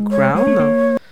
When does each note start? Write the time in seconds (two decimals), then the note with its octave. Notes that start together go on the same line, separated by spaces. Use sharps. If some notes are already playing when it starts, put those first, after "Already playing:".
Already playing: G#3
0.12 C#5
0.35 G#3 C#5
0.47 A3
0.59 A#3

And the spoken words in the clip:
Crown.